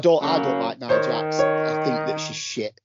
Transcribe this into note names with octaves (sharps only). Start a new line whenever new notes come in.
C#3 F#3 A#3
D#3 C5 C#5
C#5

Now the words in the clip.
don't, I don't like Nia Jax. I think that she's shit.